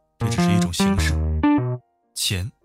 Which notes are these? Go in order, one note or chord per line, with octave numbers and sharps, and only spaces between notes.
A#2
F3
G3
D#2
D4
B2